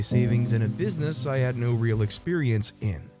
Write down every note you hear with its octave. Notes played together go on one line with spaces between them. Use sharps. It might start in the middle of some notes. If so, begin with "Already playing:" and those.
G#2 B2